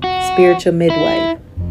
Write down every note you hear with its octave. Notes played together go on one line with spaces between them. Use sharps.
F#4
E4